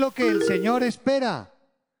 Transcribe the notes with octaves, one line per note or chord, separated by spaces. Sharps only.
E4
G#4
G4
A#4
G4